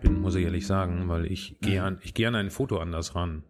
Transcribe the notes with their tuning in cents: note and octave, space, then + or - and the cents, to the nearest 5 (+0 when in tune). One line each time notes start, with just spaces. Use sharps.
G3 +0 D#4 -10